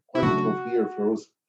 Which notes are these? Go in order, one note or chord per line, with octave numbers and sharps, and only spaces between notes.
E4
C#3 F#3 A3 D4 F#4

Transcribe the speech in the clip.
quite a tough year for us